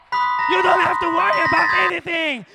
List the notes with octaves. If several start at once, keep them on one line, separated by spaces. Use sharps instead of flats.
B5 C6 D#6 F#6 B6
A#5 A#6
C6 D#6 F#6
C6 D#6 G6
B6
A#6
A6
C6 D#6 G6 G#6